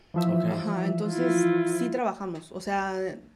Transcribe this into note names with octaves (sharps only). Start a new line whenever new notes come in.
E3 F3 E5
E4 F4